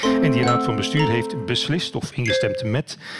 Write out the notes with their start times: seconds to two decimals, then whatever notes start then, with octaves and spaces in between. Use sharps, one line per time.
0.03 A3 C4 C6
0.43 F#5 E6
0.97 A4 A#5
2.26 C5 G#6 C7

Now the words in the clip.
En die raad van bestuur heeft beslist of ingestemd met